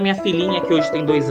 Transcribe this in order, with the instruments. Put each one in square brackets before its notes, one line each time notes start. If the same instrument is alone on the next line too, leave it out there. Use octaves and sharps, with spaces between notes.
[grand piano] E4 [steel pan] E5
[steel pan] B4
[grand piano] D4
[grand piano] C#4 [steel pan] B5
[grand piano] D4
[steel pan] B4
E5
B4
[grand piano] E4 [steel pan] A4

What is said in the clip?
minha filhinha, que hoje tem dois